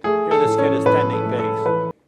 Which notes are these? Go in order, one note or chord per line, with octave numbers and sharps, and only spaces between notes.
A3 G#4
A4
A2
C#4
A2 B4
A4
A3
A4
E3 B4